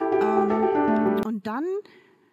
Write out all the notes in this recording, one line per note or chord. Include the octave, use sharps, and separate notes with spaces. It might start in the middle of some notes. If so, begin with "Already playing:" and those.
Already playing: E4 G4 A4
G4
G4
A4
G4
D4
A3
G3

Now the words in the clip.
Ähm, und dann,